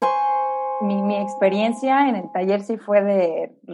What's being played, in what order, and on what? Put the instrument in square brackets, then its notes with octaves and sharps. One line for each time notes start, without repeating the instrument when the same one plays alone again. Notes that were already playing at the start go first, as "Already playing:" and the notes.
[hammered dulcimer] C5 G#5 C6 C#6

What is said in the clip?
mi, mi experiencia en el taller sí fue de